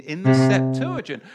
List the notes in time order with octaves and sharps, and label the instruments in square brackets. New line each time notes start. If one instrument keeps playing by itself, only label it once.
[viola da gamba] C3